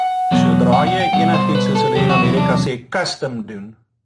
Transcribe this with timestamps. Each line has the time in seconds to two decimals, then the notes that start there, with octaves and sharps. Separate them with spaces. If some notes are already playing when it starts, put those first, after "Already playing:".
Already playing: F#5
0.31 E2 B2 F#3
0.73 F#5
0.87 F#5
1.00 G5
1.13 B2 G3 F#5
1.34 C5
1.55 B4
1.75 A4
1.95 E2 C3 F#3 G4
2.09 F#4
2.24 E4
2.37 D4